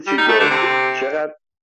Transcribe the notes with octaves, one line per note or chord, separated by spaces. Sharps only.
G3
D#4
A3
D3
C3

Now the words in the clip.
چیزا. چقدر